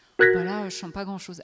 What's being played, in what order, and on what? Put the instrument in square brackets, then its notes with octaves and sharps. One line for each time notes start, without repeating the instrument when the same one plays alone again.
[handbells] F#4 A#4 F#6 G#6 A#6 B6